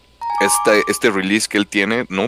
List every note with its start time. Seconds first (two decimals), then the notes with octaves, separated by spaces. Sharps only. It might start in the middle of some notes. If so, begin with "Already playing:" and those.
0.21 A#5
0.30 G#5
0.38 D6
0.46 C6
0.55 D6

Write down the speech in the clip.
este, este release que él tiene, ¿no?